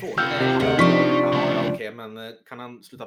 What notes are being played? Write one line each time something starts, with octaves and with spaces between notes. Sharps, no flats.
F4 G4 E6 F6 G6
C3
D2 C#3 G#4 F#5
C3 F3 D4 D#4 D5 C#6 B6
C#3 A3